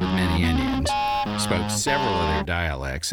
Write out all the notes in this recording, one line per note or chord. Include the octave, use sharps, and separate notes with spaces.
F#2
B3
C4 C#4
D5 G#5
G#2
G3 A5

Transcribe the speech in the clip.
with many Indians, spoke several of their dialects,